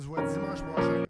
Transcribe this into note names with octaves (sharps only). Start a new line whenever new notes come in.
F2 D#3 C#4 A#4
A#2 F3 C#4 A#4